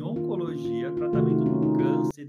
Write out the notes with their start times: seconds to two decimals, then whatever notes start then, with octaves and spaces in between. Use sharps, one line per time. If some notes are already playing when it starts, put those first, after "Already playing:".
Already playing: D#3 A#3
0.16 F4
0.48 C#4
0.65 F4
0.97 F4
1.13 C3 D#3 A3 F#4
1.30 D#4
1.46 C#4
1.62 D#4
1.79 F4